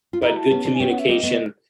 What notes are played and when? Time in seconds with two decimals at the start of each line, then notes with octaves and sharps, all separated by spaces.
0.13 F4
0.22 E4 F#4 A#5
0.37 A5
0.51 B3 C#4
0.65 C4 D4
0.75 G#5
0.80 B3 C#4 G5
0.90 F#5
0.99 E5
1.09 A#3 C4 D#5
1.23 A3 B3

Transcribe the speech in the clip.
But good communication